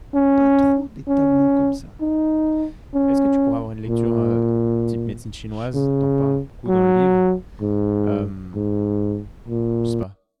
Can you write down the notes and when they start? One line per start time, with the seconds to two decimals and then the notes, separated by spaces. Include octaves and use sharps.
0.15 C#4
1.08 C#4
2.01 D#4
2.95 C#4
3.88 A#2
5.74 C#3
6.68 F#3
7.61 G#2
8.55 G#2
9.48 A#2